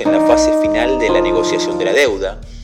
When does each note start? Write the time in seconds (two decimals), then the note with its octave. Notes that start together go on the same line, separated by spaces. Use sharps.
0.05 D#4 D5
1.09 F3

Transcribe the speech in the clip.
en la fase final de la negociación de la deuda.